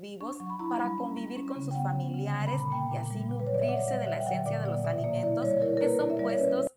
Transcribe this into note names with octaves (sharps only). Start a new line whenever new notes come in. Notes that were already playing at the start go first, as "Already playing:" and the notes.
D4 C#6
F#3 C#6
B5
E4 A#5
B5
G3 A#5
C#4
G3
C#4
C#3
G5
B3 F#5
D3
C#3
G3
B5
A#2 A#5
A#3 G5
A#2
G3
A#2
B4
F#3 C#5
D5
E5
A#2 F#5
G3 F#5
D3 E5
G5
F#3 F#5
A#2 D5
A#3 D5
B2 E5
A#3 D5
E4 D5
G3 C#5
E4 A#4
A#4
A#3 B4
E4 D5
E5
G3 D5
C#5
C#4 B4